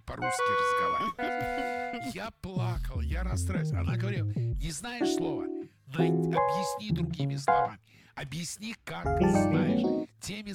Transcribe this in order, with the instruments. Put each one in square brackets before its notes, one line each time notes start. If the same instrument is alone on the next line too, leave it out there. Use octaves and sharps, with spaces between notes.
[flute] C5 [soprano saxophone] F#5
[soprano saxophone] B4 [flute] C#6
[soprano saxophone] B3 [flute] F5
[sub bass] A#2
E1
D2
A#1
F2
D#3
F2
A#2
G#2
A#2
F1
[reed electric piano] D4 E4 F#4
E3 C4 F4 F#4 G#4
B4 C#5 G#5 C6
D#2 C#3 E3 F3
C#3
B4 F5 F#5 G#5 C6
[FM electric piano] G1 D#2 C#3 G#4 F5
D#3 F3 G3 G4 G#4 A5
G2 D#4 F4 D5 G5 C#7
D#3 E3 F#3 G3 B3
A3 B3 C#4
C4 D#4 F#4